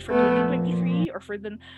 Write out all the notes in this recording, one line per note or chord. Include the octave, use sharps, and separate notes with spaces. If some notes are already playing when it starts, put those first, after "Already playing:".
A#2 F3 A3 B3